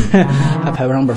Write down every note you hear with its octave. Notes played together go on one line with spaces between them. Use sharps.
C#3
D#3
E3